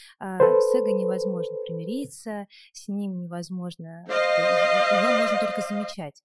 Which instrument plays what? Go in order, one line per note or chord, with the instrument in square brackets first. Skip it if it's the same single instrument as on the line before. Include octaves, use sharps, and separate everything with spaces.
[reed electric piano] A4 B4 C5
[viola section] C5 D#5 F5